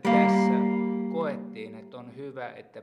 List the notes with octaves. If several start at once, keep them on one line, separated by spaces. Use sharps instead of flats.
G3 A#3